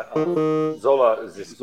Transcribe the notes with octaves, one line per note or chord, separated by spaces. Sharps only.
D#3
F3
D#3